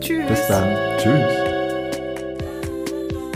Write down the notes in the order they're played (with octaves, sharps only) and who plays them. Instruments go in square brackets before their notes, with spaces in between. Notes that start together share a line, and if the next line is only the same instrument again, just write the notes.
[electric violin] C#5 F#5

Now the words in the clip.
Tschüss. Bis dann. Tschüss.